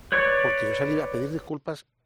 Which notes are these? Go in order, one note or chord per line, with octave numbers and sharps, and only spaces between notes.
B4 C#5 D5 C#6